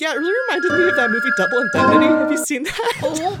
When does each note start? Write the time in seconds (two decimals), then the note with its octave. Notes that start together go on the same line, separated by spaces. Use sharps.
0.14 F6 G#6
0.70 D5
1.74 C4 A4 C5
1.87 B3 D4 D#4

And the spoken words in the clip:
yeah it really reminded me of that movie double indemnity have you seen that Oh